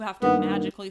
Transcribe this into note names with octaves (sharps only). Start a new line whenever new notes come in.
G2 D#3 A#3 B3